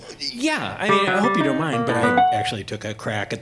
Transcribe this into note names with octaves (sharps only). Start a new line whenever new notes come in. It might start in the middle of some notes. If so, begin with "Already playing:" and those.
G3
F#3
G3
D#4
A#3
A2
B3
F#5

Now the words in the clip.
Yeah, I mean, I hope you don't mind, but I actually took a crack at